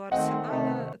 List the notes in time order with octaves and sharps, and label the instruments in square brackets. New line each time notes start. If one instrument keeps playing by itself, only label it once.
[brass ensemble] D#3 A3 C4 [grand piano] D#5 F#5
[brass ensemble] C3 D#3 A3